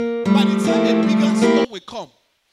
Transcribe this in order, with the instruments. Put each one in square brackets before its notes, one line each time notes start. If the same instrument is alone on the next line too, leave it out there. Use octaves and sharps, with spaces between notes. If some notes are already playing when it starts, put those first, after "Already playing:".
Already playing: [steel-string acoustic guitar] A#3
[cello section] F3 A3 [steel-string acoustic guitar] G3
[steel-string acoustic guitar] A#3 E4 G4
G3
A#3 E4 G4